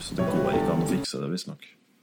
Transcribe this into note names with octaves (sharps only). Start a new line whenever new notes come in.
A2 E3 G3 C#5
B4
F#4
G4
E2 D3 G3 A4
C#3